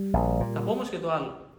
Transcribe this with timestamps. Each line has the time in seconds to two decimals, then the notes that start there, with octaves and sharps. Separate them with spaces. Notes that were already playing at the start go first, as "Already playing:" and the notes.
Already playing: G3
0.14 A#1
0.40 A#2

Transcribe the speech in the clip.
Θα πω όμως και το άλλο.